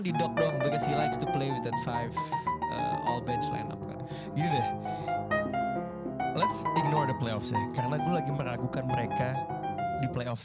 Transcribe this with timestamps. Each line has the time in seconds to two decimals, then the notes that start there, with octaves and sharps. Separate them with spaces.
0.08 A#2
0.14 G#5
0.23 C2
0.37 F3 D5
0.49 D5
0.53 C2
0.60 D5
0.67 A#2 F5
0.82 B1 F#5
0.92 F5
0.97 A#2 F#5
1.12 B1
1.26 F3 G5
1.42 B1
1.50 A5
1.57 A#2
1.72 E1 A#5
1.87 D#2
1.94 A#5
2.02 E1
2.16 D#3 B5
2.32 E1 A#5
2.46 D#2 B5
2.61 D#2 A#5
2.76 D3 G#5
2.91 D#2 A5
3.06 F3 A#5
3.21 D#2
3.28 G#5
3.36 D3
3.52 G#1
3.66 G2
3.81 G#1
3.95 E3
4.10 G#1
4.26 G2
4.40 G#1 G5
4.50 G#5
4.55 G#2
4.61 G5
4.71 G#1
4.85 E3 F#5
5.00 G#1
5.08 F5
5.16 G#2
5.30 C#2 D#5
5.45 C3
5.53 F5
5.60 C#2
5.75 F3
5.90 C#2
6.06 C3
6.20 A1 F#5
6.35 G#2
6.42 B5
6.50 A1
6.65 D#3 B5
6.76 A1 A#5
6.86 A5
6.95 G#2 A#5
7.09 E2
7.25 B2
7.39 B2
7.54 E2 A#5
7.70 E2
7.77 A5
7.84 B2
7.99 C2 G5
8.15 C3
8.30 C2
8.44 F3
8.58 C2
8.74 C3
8.89 G#1 G#5
9.04 G2
9.11 G#5
9.19 G#1
9.34 E3 G#5
9.49 G#1 F#5
9.63 G2 G5
9.78 E1 F5
9.93 D#2
10.09 F3